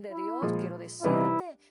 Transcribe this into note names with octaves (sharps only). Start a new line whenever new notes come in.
E4
A#2 F3 G#3
C3 E3 G3 B3 D#4 E4